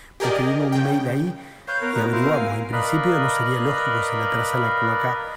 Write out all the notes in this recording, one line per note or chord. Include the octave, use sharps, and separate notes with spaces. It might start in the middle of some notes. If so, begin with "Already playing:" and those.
G4 G#4 A#4 D5 D#5
C#3 G5
B4 C#5 F5 G6
B3 A#4
D#4 F#4 B4
B3 E4 C5 F5
F5 G#5
A#4 B4 D5 D#5 F5 B5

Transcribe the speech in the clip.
vos escribime un mail ahí y averiguamos. En principio no sería lógico si la traza la cloaca